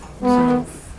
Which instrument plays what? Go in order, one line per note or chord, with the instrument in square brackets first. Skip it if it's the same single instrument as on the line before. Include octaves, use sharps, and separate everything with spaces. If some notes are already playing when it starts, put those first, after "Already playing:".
[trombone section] B3